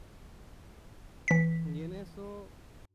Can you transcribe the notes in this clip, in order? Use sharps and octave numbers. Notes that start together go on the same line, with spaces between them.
E3 B6